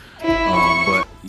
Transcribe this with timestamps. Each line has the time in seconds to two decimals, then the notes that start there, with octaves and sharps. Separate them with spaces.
0.22 E4
0.55 C#6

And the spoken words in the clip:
Um, but